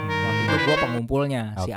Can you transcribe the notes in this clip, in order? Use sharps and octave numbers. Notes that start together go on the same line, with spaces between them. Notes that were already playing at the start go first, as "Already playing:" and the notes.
Already playing: D#3
A#4
E3 C5
B4
C5
C#5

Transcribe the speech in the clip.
Hmm. Waktu itu gua pengumpulnya, si Oke.